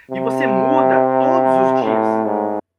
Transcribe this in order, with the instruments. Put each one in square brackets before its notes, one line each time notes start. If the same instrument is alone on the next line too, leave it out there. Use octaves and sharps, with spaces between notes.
[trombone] C3
A2
G#2